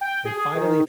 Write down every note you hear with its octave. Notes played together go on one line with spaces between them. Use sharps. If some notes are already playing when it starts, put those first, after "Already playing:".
G5
G#4
G#4
D#3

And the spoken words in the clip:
And finally, if